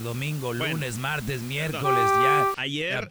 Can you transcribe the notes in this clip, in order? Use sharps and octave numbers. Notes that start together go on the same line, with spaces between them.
G4